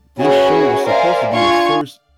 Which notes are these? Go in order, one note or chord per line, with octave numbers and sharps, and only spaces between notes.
C#4 E4 F#4 G#4 B4 C#5
A#4 C5 D5 E5 F5 G#5
D4 F4 G#5 C#6 G#6